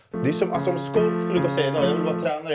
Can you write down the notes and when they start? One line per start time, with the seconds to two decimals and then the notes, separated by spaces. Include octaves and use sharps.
0.14 F3 A3
0.54 C#3
0.96 F3 A3
1.37 C#3
1.78 F3 A3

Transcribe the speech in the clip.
det är som alltså om Scholes skulle gå och säga idag, jag vill vara tränare,